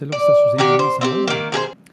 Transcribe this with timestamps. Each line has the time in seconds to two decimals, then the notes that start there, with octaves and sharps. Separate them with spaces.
0.12 D5
0.58 D#3 F#4 G4 D5
0.79 C5
1.01 C4 F4 G4
1.28 D#3 A#3
1.52 D#3 G#4 A4 C5